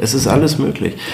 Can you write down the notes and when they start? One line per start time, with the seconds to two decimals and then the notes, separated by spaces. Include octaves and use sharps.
0.19 E3
0.25 E2
0.31 D#3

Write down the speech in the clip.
Es ist alles möglich.